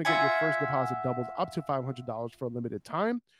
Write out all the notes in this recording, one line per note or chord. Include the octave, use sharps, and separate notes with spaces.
F4 E5 F#5 G#5